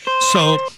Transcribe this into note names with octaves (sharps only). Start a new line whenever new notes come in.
C5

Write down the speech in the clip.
So